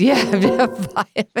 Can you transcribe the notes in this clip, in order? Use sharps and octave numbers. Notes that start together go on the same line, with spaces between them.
A#3 F#4 C5
G3
A#3 F#4 C5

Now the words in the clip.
Yeah, yeah.